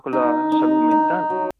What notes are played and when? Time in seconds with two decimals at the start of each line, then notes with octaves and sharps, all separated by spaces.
0.13 D#4
0.52 D#4
0.91 D#4
1.30 F#3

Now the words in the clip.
con la salud mental.